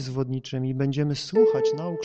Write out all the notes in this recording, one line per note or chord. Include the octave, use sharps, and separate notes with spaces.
A4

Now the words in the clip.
zwodniczymi będziemy słuchać nauk